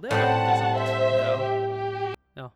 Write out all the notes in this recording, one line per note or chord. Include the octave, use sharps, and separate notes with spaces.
A2 G3 C4 F#5 A5
C5 E5
G4
G4